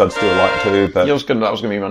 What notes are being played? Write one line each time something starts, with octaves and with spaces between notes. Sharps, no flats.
D4 A#4 C5 F5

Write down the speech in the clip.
I'd still like to, but I was going to, that was going to be my